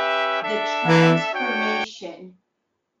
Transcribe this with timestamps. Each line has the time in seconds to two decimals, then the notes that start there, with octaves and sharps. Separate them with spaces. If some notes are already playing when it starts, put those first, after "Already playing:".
Already playing: C#4 G4 B4 E5
0.43 D4 A4 E5
0.87 E3
1.31 D4 F#4 C#5 G5